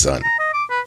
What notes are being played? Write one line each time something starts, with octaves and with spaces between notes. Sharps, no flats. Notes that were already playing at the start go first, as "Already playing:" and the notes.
A#5
D#5
D6
B4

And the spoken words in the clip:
sein.